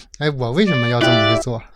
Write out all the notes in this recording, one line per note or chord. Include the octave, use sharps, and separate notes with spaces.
D5
E4 F4 G4 D5 E5 F#6